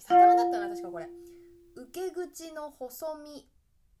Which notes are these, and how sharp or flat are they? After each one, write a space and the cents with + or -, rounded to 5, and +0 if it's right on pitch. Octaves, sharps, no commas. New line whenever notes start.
F4 -20 F5 +40